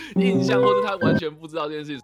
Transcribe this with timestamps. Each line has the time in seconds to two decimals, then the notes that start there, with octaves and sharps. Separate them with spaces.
0.16 F#3 G3
0.34 C3
0.49 B4
0.63 C6
1.01 G#1 F#2 A2 G6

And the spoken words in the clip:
印象，或者他完全不知道这件事情。